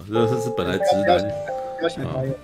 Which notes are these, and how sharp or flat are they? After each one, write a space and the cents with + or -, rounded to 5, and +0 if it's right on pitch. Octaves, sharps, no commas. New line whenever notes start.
A4 +0 C5 +10 G#5 +0
D5 +0 G5 +25
C5 +0 G5 +0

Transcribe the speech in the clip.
这是是本来直男。不要想歪